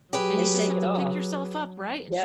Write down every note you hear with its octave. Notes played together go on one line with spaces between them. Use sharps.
F#3 G4 G#4 B4